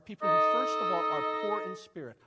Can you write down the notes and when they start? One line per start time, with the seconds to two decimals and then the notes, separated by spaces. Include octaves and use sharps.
0.23 D#4 A4 D#5